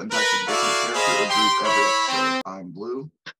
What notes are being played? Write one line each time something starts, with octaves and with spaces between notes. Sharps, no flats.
A#4 B4
E4 F#4 A4 D5 F5
G#3 G#4 C5 D#5 F5 B5
G4 G5 C6
E4 C#5 B5
C4